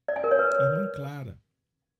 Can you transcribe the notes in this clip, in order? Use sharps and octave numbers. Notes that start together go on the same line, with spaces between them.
D5
G#5
A#4
C#5
B4